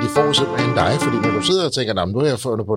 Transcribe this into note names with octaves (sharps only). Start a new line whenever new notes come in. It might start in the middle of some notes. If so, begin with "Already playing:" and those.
Already playing: D4
A3
F3
D4
F3
D4
D4